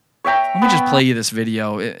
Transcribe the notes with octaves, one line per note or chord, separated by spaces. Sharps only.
C#5 E5 G5 A#5
B3 B5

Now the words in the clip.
let me just play you this video.